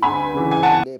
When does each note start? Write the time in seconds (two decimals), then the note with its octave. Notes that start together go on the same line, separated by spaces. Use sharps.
0.02 D2 G#5 B5
0.33 C#3 E3
0.51 G#5
0.63 F#5 A5